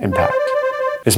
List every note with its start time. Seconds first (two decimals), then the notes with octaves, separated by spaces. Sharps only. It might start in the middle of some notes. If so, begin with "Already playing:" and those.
0.12 C5
0.20 D5
0.29 C5
0.38 D5
0.45 C5
0.54 D5
0.62 C5
0.71 D5
0.79 C5
0.87 D5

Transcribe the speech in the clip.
impact? Is